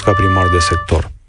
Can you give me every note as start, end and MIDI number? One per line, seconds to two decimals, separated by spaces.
0.05 0.84 74